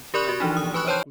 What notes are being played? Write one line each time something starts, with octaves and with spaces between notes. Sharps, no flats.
G4 A#4 D5 B5 C#6 F#6
F#4
E3 F3 D4 D#4
D#6
B4 G#5 B5 C#6 F#6
C5 C#5 G5 A5 C6 G6